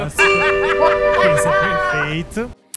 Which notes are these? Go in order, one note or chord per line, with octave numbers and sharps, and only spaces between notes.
G4 B4 D5 D7 F7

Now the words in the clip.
clássico. que esse é perfeito.